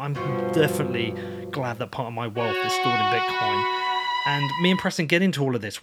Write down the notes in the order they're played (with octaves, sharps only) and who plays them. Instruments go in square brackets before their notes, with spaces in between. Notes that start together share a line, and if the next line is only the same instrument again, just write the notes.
[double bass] G2 [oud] B2 F3 F#4
[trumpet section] F#4 [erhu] C#5
[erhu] C#6
B5